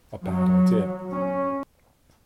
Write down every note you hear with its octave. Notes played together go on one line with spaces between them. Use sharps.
F#3
C#4